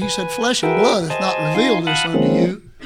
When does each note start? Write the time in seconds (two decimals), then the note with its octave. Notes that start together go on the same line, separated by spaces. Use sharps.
0.02 B4 G#5
0.63 F#4 G#4 A#4 B4 E5 G5
1.10 C5 D#5 G#5 A5
1.55 D#4 F4 G#5 C6
1.87 F5 F#5 A5 B5 D#6 F#6
2.14 F3 G#3 A#3 C4 C#4